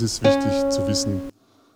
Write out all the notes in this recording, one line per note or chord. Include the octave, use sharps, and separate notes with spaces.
C#4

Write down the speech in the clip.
ist wichtig zu wissen.